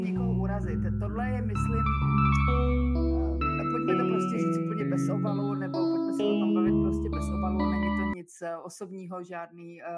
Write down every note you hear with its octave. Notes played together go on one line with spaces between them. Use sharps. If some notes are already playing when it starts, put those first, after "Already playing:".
Already playing: F#3
B1
G#2
G#2
C#2 E6
D6
C#2
E6
D6
C#6
D6
B3
E4
D3 E6
F#3
E3
C#3
C#4
E4
G#3
D2
D4 D6
D4 B5
B5